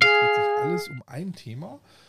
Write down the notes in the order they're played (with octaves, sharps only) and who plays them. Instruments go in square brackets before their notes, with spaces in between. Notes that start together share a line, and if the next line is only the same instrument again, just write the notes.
[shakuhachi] G#4 [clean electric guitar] F5